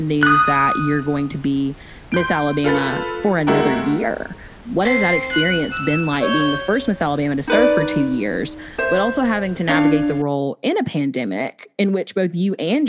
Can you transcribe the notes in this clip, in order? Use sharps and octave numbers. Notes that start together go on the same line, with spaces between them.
D#6 F#6
C6 G6 D7
F4 A4 B4 A6
G#3 A3 E4 F#4 G4 A#4
C4 C7
F#6
E6
C#5 G6
D#4 B4 D5
C5 E5
D4 C#5 F5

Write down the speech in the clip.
news that you're going to be Miss Alabama for another year. What has that experience been like being the first Miss Alabama to serve for two years, but also having to navigate the role in a pandemic in which both you and